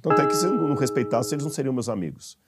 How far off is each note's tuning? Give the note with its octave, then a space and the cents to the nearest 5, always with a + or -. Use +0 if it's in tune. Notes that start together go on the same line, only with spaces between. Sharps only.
D#4 +0 G#4 +0 E6 +10